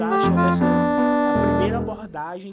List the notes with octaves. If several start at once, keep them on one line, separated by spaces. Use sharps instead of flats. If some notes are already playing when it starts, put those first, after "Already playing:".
Already playing: A3
G4
F2
F4
B3 D4
B3
E1